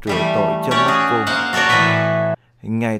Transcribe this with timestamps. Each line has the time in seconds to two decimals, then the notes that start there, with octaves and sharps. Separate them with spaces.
0.07 E3 G3 A3
0.71 C#4 G4 C#5 D5 F#5
0.88 F#4 G#4
1.27 A#3 C5 F5 F#5
1.53 F#4 A4 A#4 C#5 D5
1.69 A2 E3 E4 A4 B4 E5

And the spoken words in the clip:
rửa tội cho Marco. Ngài